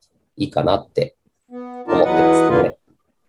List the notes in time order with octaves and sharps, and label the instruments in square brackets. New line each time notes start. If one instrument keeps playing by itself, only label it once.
[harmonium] B3
F#2 D#4 F4 A#4 D5 A5
E2 F#3 B4 D#5 F#5
E2 G2 D3 A#3 F4 B4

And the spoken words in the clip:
いいかなって思ってますけどね。